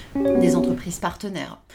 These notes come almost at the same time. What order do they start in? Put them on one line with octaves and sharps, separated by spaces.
C#4 G4 C#5 F#4 B3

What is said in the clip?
Des entreprises partenaires.